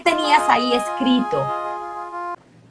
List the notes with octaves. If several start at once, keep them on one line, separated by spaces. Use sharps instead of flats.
F4
G#4
D#5
D#5
G#5
F4
G#5
G#4
D#5
F4
G#4
F4
F4
F4